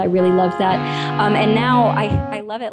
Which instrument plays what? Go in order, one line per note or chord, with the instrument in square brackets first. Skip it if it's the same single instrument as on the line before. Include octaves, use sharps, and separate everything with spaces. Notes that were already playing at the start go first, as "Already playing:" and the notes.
[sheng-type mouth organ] F4 G#4
[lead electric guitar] D3 [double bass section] B3
[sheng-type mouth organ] C#4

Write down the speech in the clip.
I really loved that. Um, and now I, I love it.